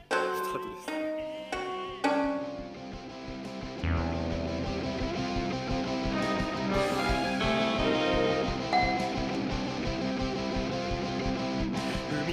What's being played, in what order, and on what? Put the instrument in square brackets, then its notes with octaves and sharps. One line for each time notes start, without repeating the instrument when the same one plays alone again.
[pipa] F#3 A4 C5
D#4
F#4
C#4 D4
[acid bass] E2
[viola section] D#4
G3 G#4 D5
[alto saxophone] F5 [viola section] G#5
[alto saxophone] A3
[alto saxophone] D#4 [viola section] A#4 C5
[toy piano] F#5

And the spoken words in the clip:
スタートです。